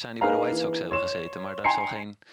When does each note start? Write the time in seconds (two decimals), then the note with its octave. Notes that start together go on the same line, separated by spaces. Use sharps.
0.21 A#3 D#4 G#4 B4 F5 A#5
0.52 E3
0.91 C#5 C6 E7
1.64 G5 G#5 A#5 C6 C7 C#7